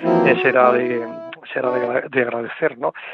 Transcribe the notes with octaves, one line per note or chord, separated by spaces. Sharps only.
E2 F3 F#3 A#3 C4 E4
F#4
A3 E4 G4
E4
D4 F#4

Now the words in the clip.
eh, será de será de, agradecer no